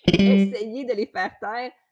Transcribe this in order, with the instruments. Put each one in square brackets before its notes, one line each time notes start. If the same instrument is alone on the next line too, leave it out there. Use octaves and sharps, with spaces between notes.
[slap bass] F3
E3
G3